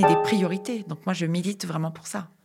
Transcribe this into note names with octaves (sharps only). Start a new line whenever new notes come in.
G#4 D5 G5 A5